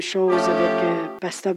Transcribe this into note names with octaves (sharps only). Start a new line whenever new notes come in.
F3 A3 C#4 G4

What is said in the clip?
chose avec euh, Pasteur